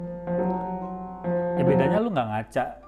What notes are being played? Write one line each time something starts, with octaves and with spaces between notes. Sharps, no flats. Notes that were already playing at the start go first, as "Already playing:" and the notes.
Already playing: F3
F3
F#3
F3
F3
F#3